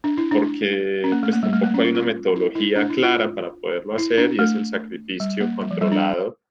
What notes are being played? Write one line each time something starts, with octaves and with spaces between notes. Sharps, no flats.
D4
E4
D4
C#4
A#3
A3
A#3
G3
A3
A#3
C#4
F4
F4
E4
E4
D4
E4
F4
E4
D4
A3
G3
A#3
G3
F3
G3
D4